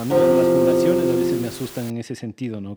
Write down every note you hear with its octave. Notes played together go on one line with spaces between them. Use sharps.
E2 C3 F3